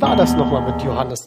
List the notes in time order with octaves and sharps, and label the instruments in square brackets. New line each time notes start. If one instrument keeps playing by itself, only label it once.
[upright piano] D#1 E2 B2 G7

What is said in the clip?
war das nochmal mit Johannes